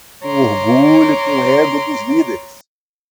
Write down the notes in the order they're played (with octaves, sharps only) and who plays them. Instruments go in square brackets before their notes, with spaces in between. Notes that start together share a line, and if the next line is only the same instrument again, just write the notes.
[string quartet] C#5 A#5 C6 D6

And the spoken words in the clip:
com o orgulho, com o ego dos líderes.